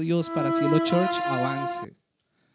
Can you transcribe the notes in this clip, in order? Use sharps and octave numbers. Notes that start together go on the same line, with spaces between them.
E4
F4